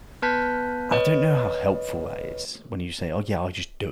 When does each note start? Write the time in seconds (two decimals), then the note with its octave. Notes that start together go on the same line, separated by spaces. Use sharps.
0.22 B3 B4 A5 F#6 G6 B6
0.92 B4 C#5 D#5